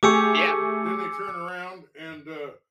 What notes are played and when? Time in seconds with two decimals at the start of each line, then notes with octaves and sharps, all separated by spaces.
0.03 A3 G4 G#4 C#6 D6 E6 C#7